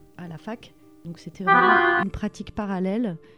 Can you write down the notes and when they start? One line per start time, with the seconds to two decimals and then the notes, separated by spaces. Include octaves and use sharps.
1.47 G4
1.54 B3
1.61 F#4
1.68 F4